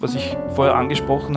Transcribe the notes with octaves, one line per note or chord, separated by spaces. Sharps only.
B3
F2 C#4
F1 D4
F1
F3 F#4
C#3 A4
C#2 A4
A4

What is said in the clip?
was ich vorher angesprochen